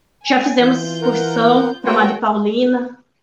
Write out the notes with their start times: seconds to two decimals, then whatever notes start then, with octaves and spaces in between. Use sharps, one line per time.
0.24 G#5
0.60 E3 F4 G6
1.02 A#4 F#5
1.84 A#3 F4 F#4 B4 C#5 G5